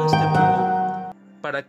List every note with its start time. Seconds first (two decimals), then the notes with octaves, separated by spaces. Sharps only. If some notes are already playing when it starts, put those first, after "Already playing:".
Already playing: D#3
0.13 G5
0.34 F#3 F#5